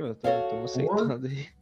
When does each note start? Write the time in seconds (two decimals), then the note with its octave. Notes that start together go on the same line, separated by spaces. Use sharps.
0.24 F#4 A4 C#5 F5